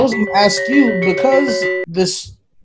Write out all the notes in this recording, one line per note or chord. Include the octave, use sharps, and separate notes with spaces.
G4 B6
C#5
G4 B6
C#5 A#6
G4 B6
C#5
G4 C#7
C#5
F#4 B6
C#5
F#4 B6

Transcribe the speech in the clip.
was going to ask you because this,